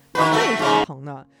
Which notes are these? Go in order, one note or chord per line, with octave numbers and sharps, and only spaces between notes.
D#3 F#4 B4
A3 C4 F#4
G#2 C#3